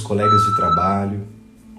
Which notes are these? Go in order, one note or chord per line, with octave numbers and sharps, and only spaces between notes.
E6